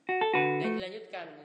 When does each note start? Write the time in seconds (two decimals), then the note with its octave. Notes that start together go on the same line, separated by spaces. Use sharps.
0.09 F#4
0.21 A4
0.34 D3 F#4 B4
0.64 A3